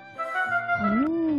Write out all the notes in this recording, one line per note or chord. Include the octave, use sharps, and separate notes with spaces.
E5
F#5
F5
F5
E5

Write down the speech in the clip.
哦，